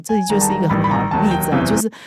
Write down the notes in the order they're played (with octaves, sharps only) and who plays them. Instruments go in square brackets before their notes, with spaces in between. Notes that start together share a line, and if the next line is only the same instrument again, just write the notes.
[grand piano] G#5
G1 G2 D#3 G#3 A#5
A5
A#5
A1 G2 D#3 B5
B5
A#5
E1 D#2 D#3 F#3 A5
G5
F#1 E2 C3 E3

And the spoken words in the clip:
这里就是一个很好的例子啊，就是